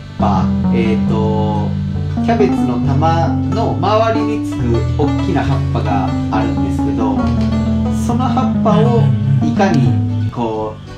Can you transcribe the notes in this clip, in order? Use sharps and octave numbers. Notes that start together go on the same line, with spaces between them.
F2 C3 G3
F#3
G3
F#3
G3
F#2 D3
F#2 D3
A#3
B3
C4
B3
F#2 C#3
C4
G#2
D4
E2 B2
C#4
F2 C#3
C4
C4
E2 C#3 C#4
C#4
C#4
C4
B3
E2 B2 A#3
A3
A3
A3
G2 D3
A#3
A3
G#3
G#2
A#3
G#3
A#3
G#2 B3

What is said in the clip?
ぱ、えっとキャベツの玉の周りにつく大きな葉っぱがあるんですけどその葉っぱをいかにこ